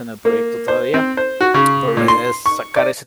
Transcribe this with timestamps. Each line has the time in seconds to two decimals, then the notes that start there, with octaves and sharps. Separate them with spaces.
0.25 A#3
0.68 C5
0.94 C4
1.17 C5
1.41 F#4
1.54 C#3
1.97 A#2
2.08 C6
2.46 C#6
2.76 D5